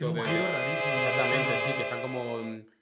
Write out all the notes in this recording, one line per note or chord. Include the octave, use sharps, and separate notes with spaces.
G#4 C5 D5 E5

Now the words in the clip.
Tiene un de- giro de- rarísimo. Exactamente, sí, que están como mm,